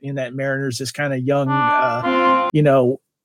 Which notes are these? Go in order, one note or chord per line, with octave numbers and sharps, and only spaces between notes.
D4
C4 F4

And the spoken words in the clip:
In that Mariner's this kind of young, uh, you know,